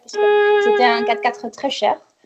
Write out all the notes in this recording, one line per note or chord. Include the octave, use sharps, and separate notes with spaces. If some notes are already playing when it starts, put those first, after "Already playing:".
G#4